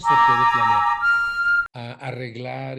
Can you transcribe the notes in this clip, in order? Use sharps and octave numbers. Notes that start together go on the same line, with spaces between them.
G#5 A#5 D6 E6
F6